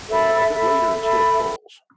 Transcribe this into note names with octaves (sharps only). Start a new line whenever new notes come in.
A4 E5 B5
A4 E5 B5
A4 E5 B5